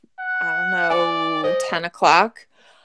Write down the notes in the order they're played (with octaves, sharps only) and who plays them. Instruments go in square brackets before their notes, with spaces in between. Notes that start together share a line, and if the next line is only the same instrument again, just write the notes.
[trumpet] F#5
[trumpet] D5 [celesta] G#5
[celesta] C5 [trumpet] D#5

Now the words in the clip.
I don't know, 10 o'clock.